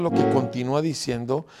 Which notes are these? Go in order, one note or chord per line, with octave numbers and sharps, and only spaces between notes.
A2 F#3 A#3 C#4